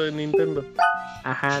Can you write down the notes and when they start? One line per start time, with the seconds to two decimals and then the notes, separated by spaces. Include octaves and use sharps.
0.34 G4
0.79 F5 F#5 A5 D#6 F#6